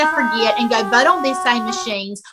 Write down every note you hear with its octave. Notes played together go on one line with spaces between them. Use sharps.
D#4
E4
D#4
G#4
G#4
G4
F#4
G4
F#4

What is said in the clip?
to forget and go vote on these same machines,